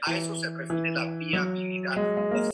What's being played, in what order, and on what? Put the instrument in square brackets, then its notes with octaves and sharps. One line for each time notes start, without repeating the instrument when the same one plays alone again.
[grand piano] E3
E3
F#3
G#3
G#3
A#3